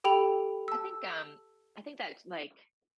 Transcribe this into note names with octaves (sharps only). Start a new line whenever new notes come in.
G4 A4 G5 B5 F7
A5 E6